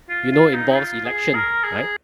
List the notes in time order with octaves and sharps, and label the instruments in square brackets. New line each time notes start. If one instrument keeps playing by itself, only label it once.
[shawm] F4
F4
D#4
F4
G#4
A#4
G#4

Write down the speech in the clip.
you know, involves election, right?